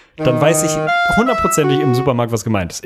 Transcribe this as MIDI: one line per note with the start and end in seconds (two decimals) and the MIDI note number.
0.20 0.86 51
0.88 1.20 77
1.27 1.62 76
1.64 2.04 66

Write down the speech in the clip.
dann weiß ich hundertprozentig im Supermarkt, was gemeint ist.